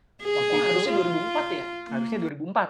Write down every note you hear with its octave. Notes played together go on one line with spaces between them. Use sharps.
G#4
F4
A#3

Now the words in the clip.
Waktu Oh, itu harusnya 2004 ya? harusnya 2004.